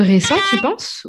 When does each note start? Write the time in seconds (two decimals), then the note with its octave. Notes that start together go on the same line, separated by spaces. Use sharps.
0.24 A#4
0.30 B4
0.36 G4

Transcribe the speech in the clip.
récent, tu penses?